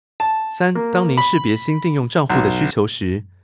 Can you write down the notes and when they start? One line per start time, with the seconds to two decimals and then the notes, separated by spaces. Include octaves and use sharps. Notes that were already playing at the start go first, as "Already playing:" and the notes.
0.20 A5
0.75 A#3
1.17 B5
2.30 B1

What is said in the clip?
三、当您识别新定用账户的需求时，